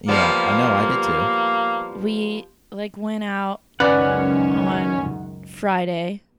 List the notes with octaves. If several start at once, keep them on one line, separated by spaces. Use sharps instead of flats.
F3 G3 A#3 B3
C#2 F#2 D#3 C#4 B4 D5 F#5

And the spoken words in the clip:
Yeah, I know. I did too. We like went out on Friday,